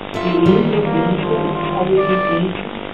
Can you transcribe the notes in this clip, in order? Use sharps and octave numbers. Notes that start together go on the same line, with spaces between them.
F4 A4 E5
D#3 E3 G3
A#3
F3
F4
D5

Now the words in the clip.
e em potência ao mesmo tempo